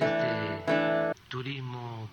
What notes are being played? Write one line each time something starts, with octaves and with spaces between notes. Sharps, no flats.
E3 A3 D4
E3 A3 D4